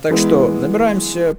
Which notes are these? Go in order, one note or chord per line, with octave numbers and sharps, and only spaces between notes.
E3 G#3 B3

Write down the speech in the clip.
так что набираемся